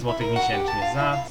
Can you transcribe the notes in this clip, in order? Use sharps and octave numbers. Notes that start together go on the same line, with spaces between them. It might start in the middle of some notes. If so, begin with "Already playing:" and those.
E4
A#4
F#5
G4
A5
F5
E4
F5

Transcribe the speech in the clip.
zł miesięcznie za